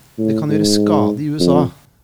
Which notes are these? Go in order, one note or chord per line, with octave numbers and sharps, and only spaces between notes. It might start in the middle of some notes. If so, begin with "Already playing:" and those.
A2
G#2
F2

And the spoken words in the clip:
det kan gjøre skade i USA,